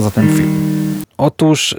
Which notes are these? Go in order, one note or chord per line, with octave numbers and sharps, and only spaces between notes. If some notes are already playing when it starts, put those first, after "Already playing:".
D#3 G3